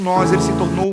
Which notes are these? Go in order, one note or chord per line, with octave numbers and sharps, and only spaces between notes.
E2 C#3 E3 A3 E4